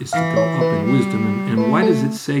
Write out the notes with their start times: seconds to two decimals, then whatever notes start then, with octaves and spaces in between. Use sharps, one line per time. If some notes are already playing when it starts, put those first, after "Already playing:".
0.13 E3 F5
0.36 C#5
0.61 B4
0.86 G3
1.57 A3 B4
1.83 A4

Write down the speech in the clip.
is to go up in wisdom? And, and why does it say